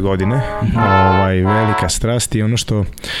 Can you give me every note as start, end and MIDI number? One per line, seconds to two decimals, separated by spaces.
0.19 0.61 56
0.19 0.61 62
0.76 1.23 43
0.76 1.23 65
0.76 1.23 69
1.45 1.85 54
1.45 1.85 57
1.45 1.85 64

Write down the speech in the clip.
godine. Mm -hmm. ovaj, velika strast i ono što